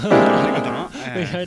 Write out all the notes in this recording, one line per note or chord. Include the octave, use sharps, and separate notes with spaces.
G#3 A#3 C4 D4 E4 G4